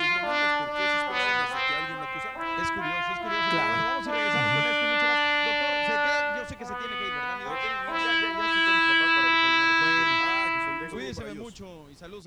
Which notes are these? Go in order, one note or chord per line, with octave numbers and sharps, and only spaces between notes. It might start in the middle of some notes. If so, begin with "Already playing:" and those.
Already playing: F4
D4
D4
B3
C4
C4
E4
F4
E4
D4
B3
C4
E4
E4